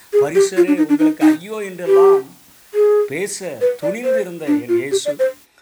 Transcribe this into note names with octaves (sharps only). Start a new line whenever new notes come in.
G#4
G4
F4
D4
D#4
D4
D#4
D#4
G4
G#4
B4
D5
C5
D4
F4
G4
D5
C5